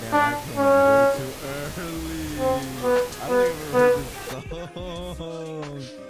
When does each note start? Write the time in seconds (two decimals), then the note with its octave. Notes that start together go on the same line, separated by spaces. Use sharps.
0.13 D4
0.57 C#4
2.38 C4
2.83 B3
3.28 B3
3.74 B3